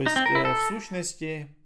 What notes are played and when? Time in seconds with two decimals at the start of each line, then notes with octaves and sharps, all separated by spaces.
0.06 D#4
0.16 C4
0.26 A#4
0.35 E4
0.45 A4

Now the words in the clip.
есть э, в сущности